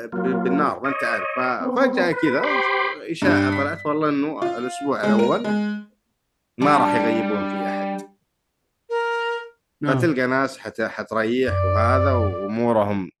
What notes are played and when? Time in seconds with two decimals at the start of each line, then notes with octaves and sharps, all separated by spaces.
0.12 F#3 A#3 F4
0.85 C#5 D#5
1.60 B3 C4
2.12 B4
2.44 G4 C5 B5 C6 D6
3.22 G2
3.52 B6
4.42 F4
5.03 G#3
5.19 A#4
5.44 G#3
6.62 G3 D4
8.89 A#4
11.48 F#2 D5